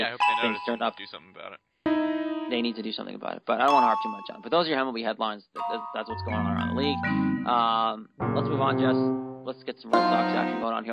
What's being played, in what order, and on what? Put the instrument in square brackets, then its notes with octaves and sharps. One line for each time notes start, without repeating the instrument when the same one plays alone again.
[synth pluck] G#5 B5 E7
[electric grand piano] D#4 E4 D#5
[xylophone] A5 C#6
[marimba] F5 A#5 B5 C#6 D#6
F#2
F3 A#3 B3
B5 G6
G5
D3 G3 B3 C4 D#4
[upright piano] B1 A#2 [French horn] C#3
[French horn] C3
[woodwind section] F3 F#3 C5 [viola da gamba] B3 D#4 [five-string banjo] F4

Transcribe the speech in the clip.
Yeah, I hope they notice and up do something about it. they need to do something about it. But I don't want to harp too much on it. But those are your MLB headlines. That, that, that's what's going on around the league. Um, let's move on, Jess. Let's get some Red Sox action going on here.